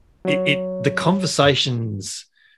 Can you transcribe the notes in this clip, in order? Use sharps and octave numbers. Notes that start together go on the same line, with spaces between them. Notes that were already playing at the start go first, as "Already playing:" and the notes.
F#3 C#5